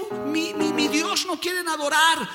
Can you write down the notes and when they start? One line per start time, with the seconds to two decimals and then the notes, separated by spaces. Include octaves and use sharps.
0.10 B2 G#3
0.54 G#3
0.60 B2 G3
0.75 A#3
0.84 G#3